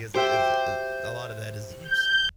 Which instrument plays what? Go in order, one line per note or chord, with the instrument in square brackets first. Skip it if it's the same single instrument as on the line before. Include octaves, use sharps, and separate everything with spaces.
[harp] G4 E5 G5 [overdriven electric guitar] C5
[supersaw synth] G6